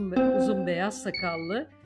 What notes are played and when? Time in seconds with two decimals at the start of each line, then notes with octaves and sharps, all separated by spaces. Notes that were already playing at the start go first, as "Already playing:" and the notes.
0.16 C4
1.14 C#7